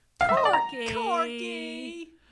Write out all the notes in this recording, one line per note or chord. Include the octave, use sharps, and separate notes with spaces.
F5
E5
D#5
D5
A#5